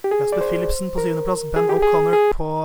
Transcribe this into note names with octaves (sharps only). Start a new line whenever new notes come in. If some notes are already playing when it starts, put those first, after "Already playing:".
G4
G#4
D5
C5
A#4
G#4
G4
G#4
G#4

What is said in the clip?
Jasper Philipsen på syvendeplass. Ben O'Connor på